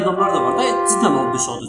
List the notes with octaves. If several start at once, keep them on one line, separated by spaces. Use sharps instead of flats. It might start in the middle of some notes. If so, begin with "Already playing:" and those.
F4 G4